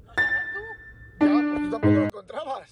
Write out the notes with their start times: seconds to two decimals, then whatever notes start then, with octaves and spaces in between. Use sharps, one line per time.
0.18 A6
1.21 D4
1.83 G#2